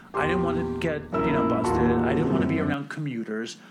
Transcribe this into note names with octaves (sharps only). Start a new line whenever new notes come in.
A#1 E2 G4 C6
A#1 F#2 E4 A#4 E6
A1 D#2 F4 F#4 A5
F#2 C4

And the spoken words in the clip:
I didn't want to get you know busted. I didn't want to mm. be around commuters.